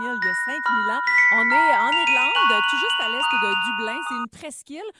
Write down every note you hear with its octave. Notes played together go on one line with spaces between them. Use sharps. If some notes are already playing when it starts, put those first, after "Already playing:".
Already playing: B5 F#6
A#6
B5 F6
B6
C#7
A#5 F6
F7
D#7
F7
G#5 C#6 F#6 F#7
F7
F#7
F7
F#7
F7
A#5 D#6 F#6 F7
D#7
F7
G#5 D#6 F#6